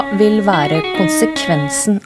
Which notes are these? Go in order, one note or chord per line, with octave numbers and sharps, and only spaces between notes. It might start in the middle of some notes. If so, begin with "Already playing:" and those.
Already playing: C#4
E4
F#4
G#4
F#4
D#4
C#4